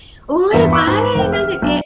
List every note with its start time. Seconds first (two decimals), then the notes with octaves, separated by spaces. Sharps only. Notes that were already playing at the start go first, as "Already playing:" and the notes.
0.51 D#1 E2 G2 E4 D5 B6
0.72 B5 C#6 D6 E6 F#6
0.87 G#2
1.15 F1 C5 G5
1.32 E5 F6
1.62 B1 D4 A#5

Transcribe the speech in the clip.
Uy, pare, no sé qué.